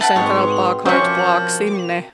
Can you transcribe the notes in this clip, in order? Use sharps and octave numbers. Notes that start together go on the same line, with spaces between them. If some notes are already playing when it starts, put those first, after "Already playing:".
E5 F#5 A5
G#2 B2 C4 C#5
F3 A#3 C#4 C5 E5 C#6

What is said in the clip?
Central Park, Hyde Park, sinne